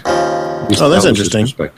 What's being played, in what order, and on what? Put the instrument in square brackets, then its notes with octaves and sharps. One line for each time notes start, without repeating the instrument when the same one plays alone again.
[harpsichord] D#2 C#3 F3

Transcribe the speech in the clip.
Hmm. Oh, that's interesting.